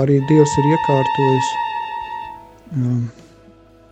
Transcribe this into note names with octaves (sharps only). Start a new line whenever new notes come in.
A5 A#5